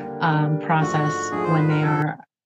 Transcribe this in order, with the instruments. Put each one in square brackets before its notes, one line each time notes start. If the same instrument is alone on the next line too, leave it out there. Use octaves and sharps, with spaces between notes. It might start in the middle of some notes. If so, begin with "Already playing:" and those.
Already playing: [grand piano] D3 G3 A#3 D4 G4
D3 G3 A#3 D4 G4
[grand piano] G#2 F3 A3 D4 [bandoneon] F#4
[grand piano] G#2 F3 A3 D4 [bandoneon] G#4
[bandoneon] C5
B4
A#4
[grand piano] C#3 F3 [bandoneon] A4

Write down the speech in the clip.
um, process when they are